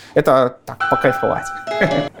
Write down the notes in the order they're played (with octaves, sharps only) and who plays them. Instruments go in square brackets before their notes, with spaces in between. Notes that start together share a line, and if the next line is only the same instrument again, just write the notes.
[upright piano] G5 E6 F#6
[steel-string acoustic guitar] G#4 E5
C#3 D4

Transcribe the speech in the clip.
Это так, покайфовать.